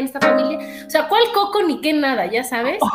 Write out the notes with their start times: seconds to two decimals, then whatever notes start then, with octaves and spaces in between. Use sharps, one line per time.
0.21 G#3 C4 C#4 D#4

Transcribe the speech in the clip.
en esta familia. O sea, ¿cuál coco ni qué nada, ya sabes?